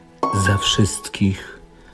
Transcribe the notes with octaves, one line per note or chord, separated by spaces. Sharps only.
C#6